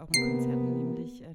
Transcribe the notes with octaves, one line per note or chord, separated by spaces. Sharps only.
C3 A#3 B3 G4 A#4 C7